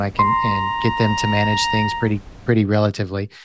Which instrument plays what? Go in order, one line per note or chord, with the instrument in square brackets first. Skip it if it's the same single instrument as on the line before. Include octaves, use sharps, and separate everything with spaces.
[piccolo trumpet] A#5 [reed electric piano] C6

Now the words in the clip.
I can and get them to manage things pretty pretty relatively.